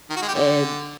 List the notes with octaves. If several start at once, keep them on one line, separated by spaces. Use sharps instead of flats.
D#3
F#4
G#3
G4
D3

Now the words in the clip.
é,